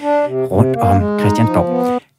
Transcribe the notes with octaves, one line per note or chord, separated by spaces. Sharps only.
D4
C3
C3
A#3
G#3
D#4
F3
B3